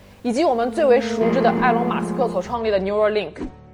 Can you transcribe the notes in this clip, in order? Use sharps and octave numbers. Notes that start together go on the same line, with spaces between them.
A3 A#3
F3 G#3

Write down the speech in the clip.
以及我们最为熟知的埃隆·马斯克所创立的 Neuralink。